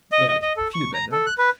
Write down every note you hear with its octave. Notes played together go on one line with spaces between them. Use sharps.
D#5
D#5
D#5
A4
C#6
A#5
A4
F#6
B4